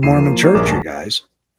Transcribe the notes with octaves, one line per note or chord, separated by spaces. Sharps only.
D#2 E4 C7 D#7 E7
F3 A#3
D#4 F#4 G4 C#5
A#1 G2 G#4 A#4 D6 E7
D2 G#5 A5